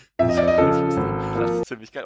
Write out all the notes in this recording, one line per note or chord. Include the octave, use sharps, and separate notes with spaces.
F2 E5
D#5
D5
D#5
C#3 F3 A4
G#1
F3 A#3